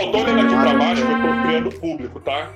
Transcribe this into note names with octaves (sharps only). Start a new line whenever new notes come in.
C4
A#3 C#4
C4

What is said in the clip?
Pessoal, tô olhando aqui pra baixo, que eu tô criando público, tá?